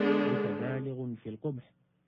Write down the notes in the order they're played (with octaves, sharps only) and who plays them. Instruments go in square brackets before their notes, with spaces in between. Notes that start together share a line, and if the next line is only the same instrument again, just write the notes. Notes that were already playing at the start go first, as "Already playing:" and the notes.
Already playing: [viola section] D3 G#3 B3 D4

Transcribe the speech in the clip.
متبالغ في القبح